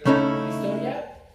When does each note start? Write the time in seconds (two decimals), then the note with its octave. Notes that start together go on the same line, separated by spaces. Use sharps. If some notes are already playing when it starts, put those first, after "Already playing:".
0.05 C#3 A3 C#4 D#4 E4 A4